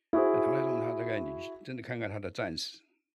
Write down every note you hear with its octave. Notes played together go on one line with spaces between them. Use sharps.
E4 F#4 G#4 C5